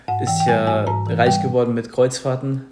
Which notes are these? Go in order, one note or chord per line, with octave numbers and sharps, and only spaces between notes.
G#2 F#5
E3 G5
G5
G3 G#5
G#2 G#5
G#2 A#5
E3
G3 G5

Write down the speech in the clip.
ist ja reich geworden mit Kreuzfahrten.